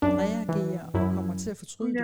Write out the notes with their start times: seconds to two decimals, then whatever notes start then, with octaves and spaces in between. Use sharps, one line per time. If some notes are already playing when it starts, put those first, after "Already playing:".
0.02 F#2 D4
0.49 E3
0.94 F#2 E4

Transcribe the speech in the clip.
reagerer og kommer til at fortryde ja.